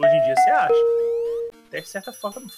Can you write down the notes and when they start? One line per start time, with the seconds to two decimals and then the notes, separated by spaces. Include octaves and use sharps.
0.03 E5
0.37 F#5
0.69 A#4